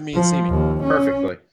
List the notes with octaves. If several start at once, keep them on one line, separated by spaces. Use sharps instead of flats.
F3
D#2
C#4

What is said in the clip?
me and see me? Perfectly.